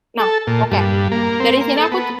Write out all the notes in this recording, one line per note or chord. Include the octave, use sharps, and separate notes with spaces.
A4
A#2
G2
A#3
C4
A#3
A4
B3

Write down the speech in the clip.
Nah, oke. Okay. Dari sini aku